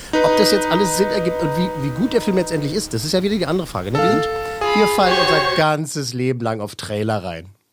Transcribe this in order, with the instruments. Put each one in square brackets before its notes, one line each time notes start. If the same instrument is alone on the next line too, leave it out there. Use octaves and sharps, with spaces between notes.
[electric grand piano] D#4 B4
A4 F5
[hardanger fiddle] F4 B5 [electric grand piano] G#4
[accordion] F#4 C5 C#5 [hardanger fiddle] G4 C#6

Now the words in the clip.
Ob das jetzt alles Sinn ergibt und wie, wie gut der Film jetzt endlich ist, das ist ja wieder die andere Frage. Ne? Wir, sind, wir fallen unser ganzes Leben lang auf Trailer rein.